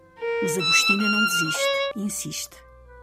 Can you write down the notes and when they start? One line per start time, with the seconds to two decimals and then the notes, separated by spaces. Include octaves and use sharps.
0.19 A#4
0.61 E6
1.01 F6
1.57 C#5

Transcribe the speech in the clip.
Mas Agostina não desiste e insiste.